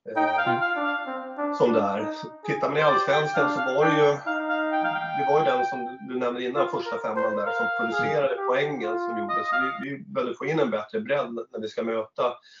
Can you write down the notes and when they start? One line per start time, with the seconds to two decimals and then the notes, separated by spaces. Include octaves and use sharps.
0.16 D#4 G5
0.26 G5
0.38 F5
0.46 F4
0.61 F5
0.76 D4
0.84 F5
1.07 C4
1.37 D4
1.68 D4
1.98 D#4
2.44 G#4
2.78 C5
2.89 G4 D5
3.12 G5
3.35 D4 F5
3.57 F5
3.81 D4 G5
4.26 D#4 F5
4.49 F5
4.72 G5
4.84 F5
4.95 G5
6.55 F4
6.86 A#4
7.16 C5
7.46 A#4 F5
7.92 G#4
8.37 G4
8.83 F4
9.29 D#5
9.44 D#5
9.52 F5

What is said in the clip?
Eh, mm. Som där. Tittar man i Allsvenskan så var det ju det var ju den som du nämnde innan, första femman där, som producerade mm. poängen som gjordes. Så vi, vi behövde få in en bättre bredd när vi ska möta